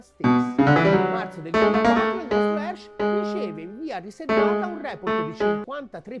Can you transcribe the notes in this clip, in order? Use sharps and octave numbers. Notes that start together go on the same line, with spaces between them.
B2
C#3
D3
E3
G3
F#3
A3
G#3
A3
A#3
A3
G#3
G#3
A3
G#3
A3
G#3